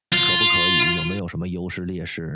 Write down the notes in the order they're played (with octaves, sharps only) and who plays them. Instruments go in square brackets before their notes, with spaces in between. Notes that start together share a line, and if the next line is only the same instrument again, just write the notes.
[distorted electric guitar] F4